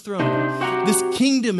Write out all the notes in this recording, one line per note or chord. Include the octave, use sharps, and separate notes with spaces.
C3 D4 D#4
F#4 G4 F#5 A#5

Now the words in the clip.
throne. This kingdom